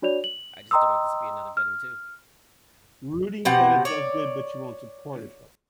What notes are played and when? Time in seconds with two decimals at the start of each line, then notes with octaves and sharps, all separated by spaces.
0.02 D4 F#4 C#5 D5 F7
0.24 F#7
0.71 D#5 G5 A#5 C6 D#6 E6
1.57 F6
3.45 B2 C4 G4 F#5
3.85 C#5 D5